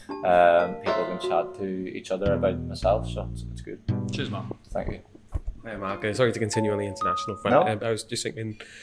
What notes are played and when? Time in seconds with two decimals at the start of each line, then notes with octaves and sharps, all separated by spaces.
0.09 D4 G4 A5
0.59 A#4 F5 A5
0.86 G#3 F4 C5 C#5 E5 A#5
1.24 F#4
2.26 E2 B2
2.82 A#1
3.88 G#2 B2 G3
5.89 F4
6.53 C#5 A5
7.01 D#6
7.50 F#5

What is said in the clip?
um, people can chat to each other about myself. So it's, it's good. Cheers, Mark. Thank you. Hi, Mark. Sorry to continue on the international front. No. Um, I was just thinking,